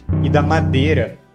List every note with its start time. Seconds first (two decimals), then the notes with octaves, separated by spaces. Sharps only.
0.09 F#2 D#3